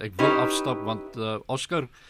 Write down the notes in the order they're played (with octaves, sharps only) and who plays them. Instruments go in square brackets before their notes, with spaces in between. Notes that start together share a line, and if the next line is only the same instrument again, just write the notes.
[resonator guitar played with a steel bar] C#4 D#4 E4 G4 B4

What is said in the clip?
Ek wil afstap want uh, Oscar,